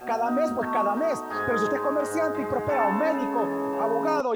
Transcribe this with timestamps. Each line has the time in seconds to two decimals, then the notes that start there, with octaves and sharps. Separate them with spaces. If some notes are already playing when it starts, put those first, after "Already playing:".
Already playing: B2
0.27 D#4
0.61 A3
0.97 D#4
1.30 G#2 G#4 G#5
1.65 G#3
2.00 G#2
2.35 G#3
2.69 C#3 A4 A5
3.04 C#3
3.38 E3
3.73 C#3